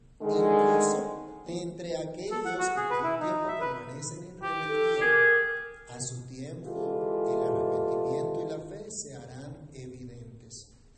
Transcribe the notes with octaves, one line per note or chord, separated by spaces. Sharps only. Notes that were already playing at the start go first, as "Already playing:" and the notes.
D3 D#3 G#3
A4
F#5
F#4
G#4
B4
E4
D#4
E5
B4
G4
A4
G#4 A#4
E3 G#3 F4 G4 A4